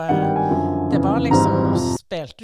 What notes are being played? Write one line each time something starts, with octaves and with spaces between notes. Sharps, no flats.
G#1 G2 D#3 G3 F#5
G5
G#5
F#2 D3 F3
F2 C#3 E3
G#1 G#2 E3 G3 C4 A#5
F2 C3 F3